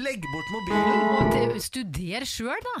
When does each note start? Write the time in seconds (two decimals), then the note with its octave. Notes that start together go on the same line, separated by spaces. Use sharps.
0.24 B5
0.70 G#3 A3
1.21 A#2